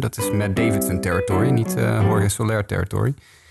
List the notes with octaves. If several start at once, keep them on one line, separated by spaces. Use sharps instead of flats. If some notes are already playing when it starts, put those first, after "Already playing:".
G2 B4
G3 C4 E4
B4
A2 D3 F#3 E4
B1 F#3
C3 F3 G3 A#3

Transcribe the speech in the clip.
Dat is Matt Davidson territory, niet Jorge Soler territory.